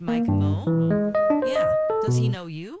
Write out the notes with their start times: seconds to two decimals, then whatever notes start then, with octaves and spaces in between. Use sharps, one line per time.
0.08 A#3
0.28 G2
0.67 E3
0.90 G#3
1.15 D#5
1.30 D4
1.42 C5
1.56 D#5
1.90 A4
2.08 B2